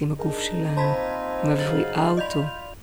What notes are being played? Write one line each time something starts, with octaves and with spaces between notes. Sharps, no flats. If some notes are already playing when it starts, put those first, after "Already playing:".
D4 D#4 G#4 A#4
A#3 C4 F4 C5 A5 B5 G#6 B6
C#3 F#3 F5 A6 F#7
F4 D5 D#5 B5 G6 F7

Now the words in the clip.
עם הגוף שלנו, מבריאה אותו,